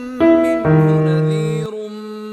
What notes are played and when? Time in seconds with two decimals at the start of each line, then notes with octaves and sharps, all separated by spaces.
0.20 E4
0.65 D#3